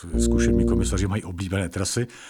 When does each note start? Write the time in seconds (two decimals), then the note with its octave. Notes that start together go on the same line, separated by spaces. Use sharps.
0.13 A#1 A#2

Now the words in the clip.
zkušební komisaři mají oblíbené trasy,